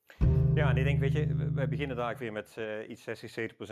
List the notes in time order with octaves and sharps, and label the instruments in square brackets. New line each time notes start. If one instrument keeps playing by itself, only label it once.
[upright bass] D#2 C3